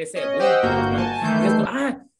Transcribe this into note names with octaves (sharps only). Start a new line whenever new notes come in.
C#4 D#5
G4 C5 D#5 F#5 G5 E6
G1 A#3 F#4 G6
G#5 A5
D#3 E3 A3 G6 C7